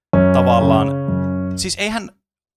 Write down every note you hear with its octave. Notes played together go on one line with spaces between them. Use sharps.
F#2 C#4
C#3
F#2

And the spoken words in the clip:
tavallaan, siis eihän,